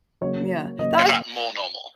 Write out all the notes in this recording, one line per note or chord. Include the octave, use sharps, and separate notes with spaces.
C#3 F#3 A#3 C#5
C#3 F#3 A#3 D#5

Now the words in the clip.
Yeah. In That, more normal.